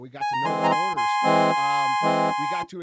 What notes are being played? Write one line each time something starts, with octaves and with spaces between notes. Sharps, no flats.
G#5
A#5
E3 G#3 C4 G#5 C6
A#5
G#5 C6
G#5 C6
E3 G#3 C4
E3 G#3 C4